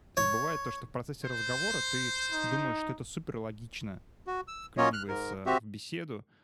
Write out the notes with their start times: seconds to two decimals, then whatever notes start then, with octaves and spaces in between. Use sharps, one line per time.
0.17 C#5
1.24 C5
2.32 D#4
4.27 F#4
4.48 E6
4.77 F#3 A#3 C#4 F4 C#5 D#5
4.93 F6 F#6
5.08 G#2 A#4
5.46 C4 F#4 G4 E5